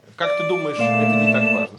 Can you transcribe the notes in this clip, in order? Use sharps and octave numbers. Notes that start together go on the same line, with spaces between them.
D5 D7
A#2 A3 A#4 D5 F5 E7